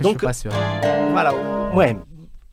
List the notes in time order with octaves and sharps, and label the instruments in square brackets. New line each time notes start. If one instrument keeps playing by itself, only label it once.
[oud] G#2 E3 D4 [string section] F4 G#4 D5
[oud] D3 D4 [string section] G#3 A#4 [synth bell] D5 E5
[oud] F4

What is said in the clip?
donc, je suis pas sûr. Voilà, ouais.